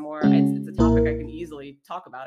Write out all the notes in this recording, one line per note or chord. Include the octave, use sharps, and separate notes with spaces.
C#3 G#3 C#4 F#4
B1 A#2 A#3 E4 A#4